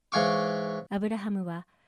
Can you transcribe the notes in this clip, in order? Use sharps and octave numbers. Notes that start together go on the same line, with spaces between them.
G#2 E3 C#5 F5 C#6 D6